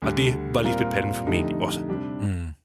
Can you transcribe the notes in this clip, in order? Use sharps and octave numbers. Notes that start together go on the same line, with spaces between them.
D2 D3 G3
A#2 G3 C4 F4 A#4
F2 D3 A3 D#4 G4
C3 G3 D4 G4